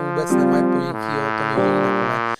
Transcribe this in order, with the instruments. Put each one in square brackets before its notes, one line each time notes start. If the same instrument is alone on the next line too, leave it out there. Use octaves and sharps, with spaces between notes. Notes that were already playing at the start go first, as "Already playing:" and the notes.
Already playing: [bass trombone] F3
[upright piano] G3 C4 F4
[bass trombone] A2
[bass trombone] A#2 [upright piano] G3 D4 G4 C5